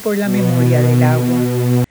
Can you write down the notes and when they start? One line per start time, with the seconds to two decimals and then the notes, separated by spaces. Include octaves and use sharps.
0.24 B2
1.13 B2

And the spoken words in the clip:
por la memoria del agua.